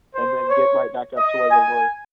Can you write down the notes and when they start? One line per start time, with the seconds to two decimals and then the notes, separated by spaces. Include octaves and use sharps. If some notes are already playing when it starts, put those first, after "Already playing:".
0.14 C5
0.48 C#5
1.17 D#5
1.51 G#5